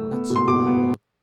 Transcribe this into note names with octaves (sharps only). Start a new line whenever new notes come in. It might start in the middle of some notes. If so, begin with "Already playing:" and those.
Already playing: A3 E6
B3
B2
C6
B2 D6
B3